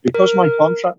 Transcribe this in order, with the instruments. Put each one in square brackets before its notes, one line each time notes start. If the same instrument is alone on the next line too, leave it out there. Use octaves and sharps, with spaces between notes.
[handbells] A#4